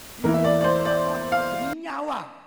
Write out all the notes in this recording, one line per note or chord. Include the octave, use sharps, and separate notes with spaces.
E2 E3 A#3 E4 A#4
E5
D5
D5
C5
D5
F5